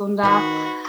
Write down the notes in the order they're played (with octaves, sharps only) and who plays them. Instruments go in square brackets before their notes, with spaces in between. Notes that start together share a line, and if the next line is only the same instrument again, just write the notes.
[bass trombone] D#3 [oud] D#4 B4 [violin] F#4 [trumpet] B5